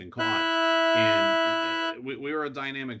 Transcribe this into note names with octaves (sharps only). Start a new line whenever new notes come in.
E4 E5 F#6